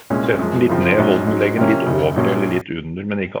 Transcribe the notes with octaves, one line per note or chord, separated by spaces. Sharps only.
C2 A#2 G#3 C#4
F#2 F3 G#3
F#2 C#3 F3 C4
A#1 G#2 F#3 C#4
G#2 F#3 C#4
C3 F3 A#3 C#4
F#1 F#2 C#3
A#1 A#2 F#3 C#4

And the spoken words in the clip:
Sett den litt ned, hold den, legg den litt over eller litt under, men ikke